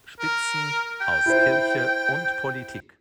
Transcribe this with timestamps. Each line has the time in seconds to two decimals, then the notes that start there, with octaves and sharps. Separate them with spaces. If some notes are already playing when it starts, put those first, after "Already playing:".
0.20 A#4
1.01 G5
1.26 E4 C5